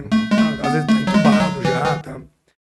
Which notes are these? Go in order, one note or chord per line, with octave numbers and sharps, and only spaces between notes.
A3
G#3
A3
B3
A3
F#3
G#3
A3
G#3
F#3
E3
E3